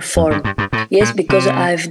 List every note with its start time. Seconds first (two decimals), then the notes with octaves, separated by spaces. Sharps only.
0.17 F2
0.31 G2
0.44 G2
0.58 G2
0.73 A2
1.01 A#2
1.29 C3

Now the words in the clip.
form. Yes, because I've